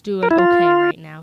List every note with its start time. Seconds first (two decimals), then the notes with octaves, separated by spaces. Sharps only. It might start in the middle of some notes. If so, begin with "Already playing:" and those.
0.23 A#4
0.31 E4
0.39 F4